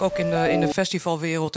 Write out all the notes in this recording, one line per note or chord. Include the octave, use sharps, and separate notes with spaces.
D5
F#5
D4 A4 C#5 E5 F#5